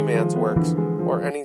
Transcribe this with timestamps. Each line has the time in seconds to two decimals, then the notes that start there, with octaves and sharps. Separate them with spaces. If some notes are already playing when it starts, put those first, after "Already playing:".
Already playing: D#3 G#3
0.14 F3
0.35 B3
0.56 D3 E3
0.77 G#3
0.99 F3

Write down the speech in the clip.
man's works or any